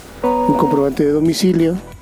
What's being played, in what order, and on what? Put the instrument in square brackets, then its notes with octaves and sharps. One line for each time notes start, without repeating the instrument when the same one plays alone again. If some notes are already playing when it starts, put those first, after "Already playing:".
[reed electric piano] B3 B4 C#5 [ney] A#5